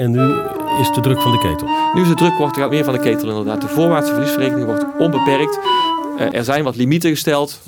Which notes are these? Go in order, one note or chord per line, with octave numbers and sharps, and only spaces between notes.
A4 E5
G#4
G4
D#4
D4 A#5
B5
D#4 A#5
E4
F#4 A5
E4
D4
D4
C#4
D4
C#4
D4
C#4
D4
D4
C#4
D4
C#4 A#5
F#4
G#4
G4
F#4 B5
E4
D4
C#4